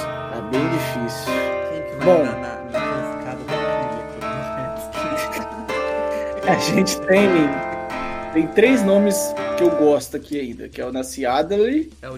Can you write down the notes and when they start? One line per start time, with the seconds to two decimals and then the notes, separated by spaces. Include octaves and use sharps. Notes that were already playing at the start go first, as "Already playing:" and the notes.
Already playing: C3 D#3 A3 D#4
0.53 C3 D#3 A3 D#4
1.26 G3 C4 F4 C5 D#5
2.01 G3 C4 F4 C5 D#5
2.74 D#3 A3 D4 A4 D#5
3.48 D#3 A3 D4 A4 D#5
4.21 A2 A3 D#4
4.94 A2 A3 D#4
5.68 G3 D4 A4 C5
6.43 G3 D4 A4 C5
7.16 A2 F3 A3 C4 D#4
7.90 A2 F3 A3 C4 D#4
8.63 A2 G3 D4
9.37 A2 G3 D4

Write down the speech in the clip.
Tá bem difícil. Quem que vai Bom. andar na, naquela escada de acrílico do Redskins? A gente tem. Tem três nomes que eu gosto aqui ainda, que é o Nassi Adderley, É o